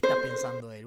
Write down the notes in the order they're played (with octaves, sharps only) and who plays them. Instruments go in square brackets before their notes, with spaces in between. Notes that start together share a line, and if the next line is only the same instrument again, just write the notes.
[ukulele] C5